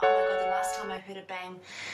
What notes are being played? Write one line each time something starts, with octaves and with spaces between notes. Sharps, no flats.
A4 C#5 F#5